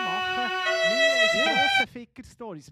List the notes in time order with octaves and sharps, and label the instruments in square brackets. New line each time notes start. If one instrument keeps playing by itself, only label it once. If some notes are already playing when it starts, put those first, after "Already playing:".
Already playing: [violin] F#4
E5
G5